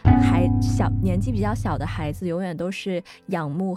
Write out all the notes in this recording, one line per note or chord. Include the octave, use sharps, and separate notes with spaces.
F1 G#2 B3 C#4